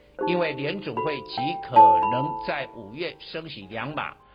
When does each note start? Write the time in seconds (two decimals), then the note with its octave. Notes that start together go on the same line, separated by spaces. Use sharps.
0.19 D#4 G4 C5
0.97 F#4 A4 C5 B5
1.38 G5
1.76 E4 A4 C5 A5
2.03 B5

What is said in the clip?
因为联总会极可能在五月升息两码，